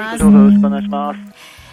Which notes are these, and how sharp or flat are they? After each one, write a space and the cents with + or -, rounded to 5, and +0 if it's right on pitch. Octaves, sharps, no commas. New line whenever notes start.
G#3 -35